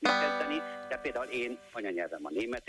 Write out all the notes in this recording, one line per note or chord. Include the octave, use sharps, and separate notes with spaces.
G3 B3